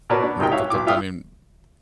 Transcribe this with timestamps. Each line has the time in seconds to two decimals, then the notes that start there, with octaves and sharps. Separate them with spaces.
0.10 B2 A#4 B4 C#5 D5 A5
0.23 B3 D4
0.39 C#2 C3 D#4 A#4 G5
0.52 F#4 C#5 E5 F5
0.70 B1 D6
0.87 F4 E5 F5 G5 D#6 F6